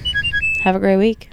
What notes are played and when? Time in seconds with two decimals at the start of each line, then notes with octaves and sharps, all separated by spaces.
0.05 F#7
0.14 G#6
0.23 F7
0.33 G#6
0.42 E7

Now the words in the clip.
Have a great week.